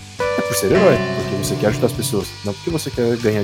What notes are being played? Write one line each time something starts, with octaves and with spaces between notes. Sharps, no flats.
B4 D5
F#2 C3 G3 E5 C6
D3 E3